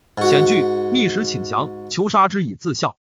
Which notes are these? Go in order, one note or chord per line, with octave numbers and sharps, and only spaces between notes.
G#2 F#4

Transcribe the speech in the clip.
险惧，密使请降，求杀之以自效。